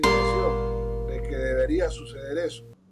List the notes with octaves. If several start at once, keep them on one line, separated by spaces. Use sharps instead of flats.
G#1 A#2 G3 A#3 B3 C6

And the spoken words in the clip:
impresión de que debería suceder eso,